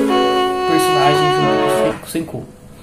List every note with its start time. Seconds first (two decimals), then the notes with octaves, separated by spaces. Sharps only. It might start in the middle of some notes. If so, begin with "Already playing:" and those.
Already playing: A3 C#4 G#4 B4
0.09 F#4
0.53 F#4
1.40 A3 D#4 A4 C#5